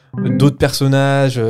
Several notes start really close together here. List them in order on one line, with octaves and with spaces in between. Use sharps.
B2 G3 D3 B3 C4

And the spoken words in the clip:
d'autres personnages.